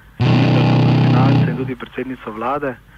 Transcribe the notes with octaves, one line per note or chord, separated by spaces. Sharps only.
B2 D#3